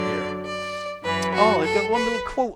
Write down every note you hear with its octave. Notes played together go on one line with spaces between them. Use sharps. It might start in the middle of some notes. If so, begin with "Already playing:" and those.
Already playing: F#2 D3 F#3 D5
D5
F#2 E3 B4
F#4
A4
B4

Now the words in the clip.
here. Oh, I got one little quote